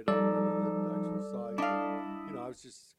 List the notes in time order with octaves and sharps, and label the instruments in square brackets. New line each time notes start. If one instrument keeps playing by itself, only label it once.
[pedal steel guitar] F3 D#4 [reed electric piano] G3 [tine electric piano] A4 D5 E6
[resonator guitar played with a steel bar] D4 F5 [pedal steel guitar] E4 D#5